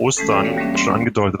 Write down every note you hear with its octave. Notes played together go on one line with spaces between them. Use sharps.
E3 G#3 A3 C#4 A4
F#4 A4 C#5 D5 E5 G5
G#3 A#3 B3 G4 E5 F5
D#2 G3 G#3 A#3 C#4 D4
C6
B3 C#4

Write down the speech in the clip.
Ostern schon angedeutet,